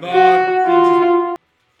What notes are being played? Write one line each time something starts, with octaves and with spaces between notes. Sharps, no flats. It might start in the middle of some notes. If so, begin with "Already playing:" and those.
F#4
F4